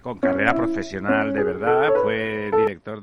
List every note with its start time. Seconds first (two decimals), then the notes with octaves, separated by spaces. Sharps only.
0.23 C#4
0.52 E4
1.09 C#4
1.38 G#4
1.67 A4
1.88 C#5
1.95 B4
2.52 A4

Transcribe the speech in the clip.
Con carrera profesional de verdad. Fue director